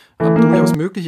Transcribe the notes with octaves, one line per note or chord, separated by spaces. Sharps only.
E3 A3
E3 A#3
F#3